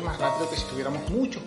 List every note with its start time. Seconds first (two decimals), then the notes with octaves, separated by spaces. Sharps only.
0.20 D#5 E5 A#5 C#6